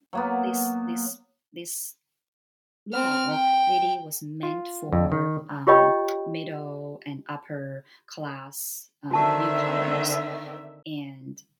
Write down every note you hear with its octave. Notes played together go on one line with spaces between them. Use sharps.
F#3 A#3 B3
C4 F6
G5
F4
F2
D#3
F4 G4 C#5 D#5 G5 B5
D3 D#3 C4 F#4 E5 A5 C#6